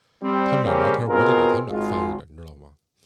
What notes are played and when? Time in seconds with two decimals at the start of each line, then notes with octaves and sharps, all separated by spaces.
0.23 G3 C4
0.65 C#3 G3 A#3 C4 C#4 G4
1.08 B2 C4 F4 G#4 A#4
1.70 G#1 G#3 F4